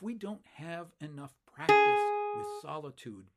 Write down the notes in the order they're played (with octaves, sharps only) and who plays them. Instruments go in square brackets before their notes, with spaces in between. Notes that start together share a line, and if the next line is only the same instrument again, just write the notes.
[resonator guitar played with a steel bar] G#4